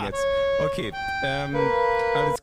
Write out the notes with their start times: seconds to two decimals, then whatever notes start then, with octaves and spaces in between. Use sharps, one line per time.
0.13 C#5
0.93 G5
1.54 A#3 B4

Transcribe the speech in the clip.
Ja. jetzt? Okay, ähm, alles